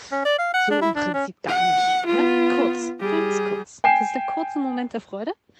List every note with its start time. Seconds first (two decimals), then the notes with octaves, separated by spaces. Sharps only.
0.12 C#4
0.25 D5
0.39 F5
0.54 F#5
0.71 D4
0.82 E4
0.96 D4
1.14 C#4
1.49 F#5
2.06 B3 F4
3.00 G3 G#4
3.84 G5 G#5 C7 E7